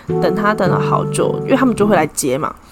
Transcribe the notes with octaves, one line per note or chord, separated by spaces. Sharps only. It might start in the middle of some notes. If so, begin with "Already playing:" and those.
E3 B3 F#4 A4
D3 G3 D4 A4
E3 B3 F#4 A4
C3 E3 G3 B3 E4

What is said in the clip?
等他等了好久，因为他们就会来接嘛，